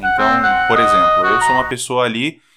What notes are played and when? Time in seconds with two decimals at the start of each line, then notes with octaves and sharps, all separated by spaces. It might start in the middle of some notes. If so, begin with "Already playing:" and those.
0.04 F#5
0.18 C4
0.44 F#5
0.76 D#5
1.23 F#4
1.42 A#5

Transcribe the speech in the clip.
Então, por exemplo, eu sou uma pessoa ali